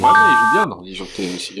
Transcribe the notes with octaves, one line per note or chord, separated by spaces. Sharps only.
A5
D6
G6